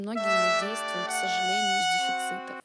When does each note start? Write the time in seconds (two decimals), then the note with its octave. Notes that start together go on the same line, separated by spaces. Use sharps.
0.17 A3 D4 G4 E5
0.62 D5
1.07 F#5
1.97 C4 F#4